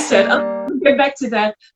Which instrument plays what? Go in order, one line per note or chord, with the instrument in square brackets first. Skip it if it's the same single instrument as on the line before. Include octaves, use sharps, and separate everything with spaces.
[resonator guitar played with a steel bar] G3 A#3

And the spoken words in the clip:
you said i'll get back to that